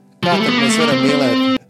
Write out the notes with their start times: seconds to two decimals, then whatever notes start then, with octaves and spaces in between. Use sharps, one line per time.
0.23 F3
0.32 G3
0.40 A3
0.48 B3
0.58 A#3
0.69 A3
0.80 A#3
0.92 C4
1.09 C4